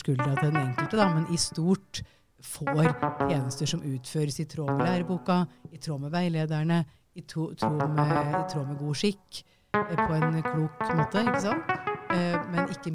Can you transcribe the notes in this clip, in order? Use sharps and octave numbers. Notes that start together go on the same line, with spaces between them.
D4
F#4
F#4
E4
D4
C#4
B3
D3
C#3
C#3
B2
A2
C#3
D3
E3
D3
F#3
G#3
A3
B3
B3
A3
B3
A3
B3
B3
C#4
E4
F#4
G#4
E4
D4
C#4